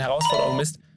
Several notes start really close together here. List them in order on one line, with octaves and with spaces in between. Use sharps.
A#5 B5 D5 E5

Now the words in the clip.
Herausforderungen misst,